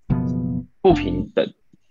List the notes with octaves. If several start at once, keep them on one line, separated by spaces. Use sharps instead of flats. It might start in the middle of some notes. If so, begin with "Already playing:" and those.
F#1 B2 F3 B3
F1 D4